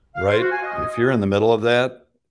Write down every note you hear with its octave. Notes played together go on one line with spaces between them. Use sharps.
F5
C5
F#4
G#5
D#5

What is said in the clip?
right if you're in the middle of that